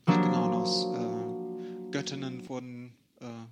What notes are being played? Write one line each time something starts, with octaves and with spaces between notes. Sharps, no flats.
F3 F#3 A#3 D4